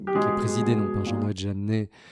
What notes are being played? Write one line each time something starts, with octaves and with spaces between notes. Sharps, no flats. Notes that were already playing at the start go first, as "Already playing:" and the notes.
G4
B2 G#3 G#4
B2
A#2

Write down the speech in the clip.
qui est présidé donc par Jean-Noël Jeannet,